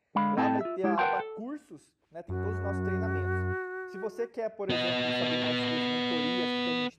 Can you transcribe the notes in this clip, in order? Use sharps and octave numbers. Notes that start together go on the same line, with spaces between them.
D3 G#3 F5 B5
A2 C4 E4 A4 G5 A5
F4 E5
G#3 E4 G4
A#4 B4 F#5 G5 A5 C6
A4
F#2 F#4
B3 D#5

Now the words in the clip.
Lá vai ter a aba cursos, né, tem todos os nossos treinamentos. Se você quer, por exemplo, saber mais sobre as mentorias, o que, que a gente